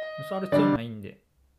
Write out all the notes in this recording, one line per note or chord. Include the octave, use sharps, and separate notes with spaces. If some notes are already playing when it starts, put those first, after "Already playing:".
Already playing: D#5
D3 G3 D5